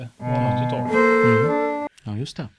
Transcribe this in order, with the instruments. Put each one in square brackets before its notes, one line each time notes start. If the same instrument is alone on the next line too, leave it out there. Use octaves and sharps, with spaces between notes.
[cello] B2
[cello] A#3 C5 [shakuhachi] A4
[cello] D4